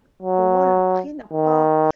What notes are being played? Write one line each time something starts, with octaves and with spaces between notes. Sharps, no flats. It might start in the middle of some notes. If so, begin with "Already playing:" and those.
F#3
D#3